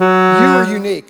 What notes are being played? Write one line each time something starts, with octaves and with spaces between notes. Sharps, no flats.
F#3